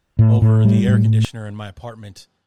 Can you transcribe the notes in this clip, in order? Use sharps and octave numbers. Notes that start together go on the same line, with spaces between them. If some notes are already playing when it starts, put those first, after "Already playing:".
A2
A2
G3
A2